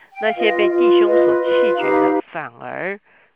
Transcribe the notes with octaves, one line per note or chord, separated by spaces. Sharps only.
G5
F5
F4 B4 D#5
F4 B4
F4 B4 D#5
F4 B4
D#4 G4 B4 F5